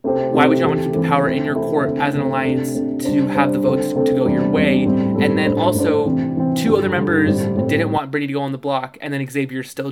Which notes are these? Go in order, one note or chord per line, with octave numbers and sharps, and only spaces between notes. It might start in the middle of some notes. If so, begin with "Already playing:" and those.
C3 A3 C4 G4 C5
C3 A3 C4 G4 C5
E3 A3 C4 G4
E3 A3 C4 G4
C3 A3 C4 E4
C3 A3 C4 E4
D3 A3 C4
D3 A3 C4
C3 A3 D4
C3 A3 D4
G3 D4 C5
G3 D4 C5
D3 A3 C4 A4 C5
D3 A3 C4 A4 C5
E2 C3 G3 D4 C5
E2 C3 G3 D4 C5
A2 G3 C4 A4
A2 G3 C4 A4
A2 A3 D4 C5
A2 A3 D4 C5
C3 E3 C4
C3 E3 C4
G2 D3 G3
G2 D3 G3
A2 G3 C4 G4 C5
A2 G3 C4 G4 C5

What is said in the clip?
Why would you not want to keep the power in your court as an alliance to have the votes to go your way? And then also, two other members didn't want Britini to go on the block, and then Xavier still